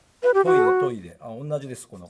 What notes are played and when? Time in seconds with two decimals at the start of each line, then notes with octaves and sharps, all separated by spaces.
0.23 B4
0.34 G4
0.45 F#4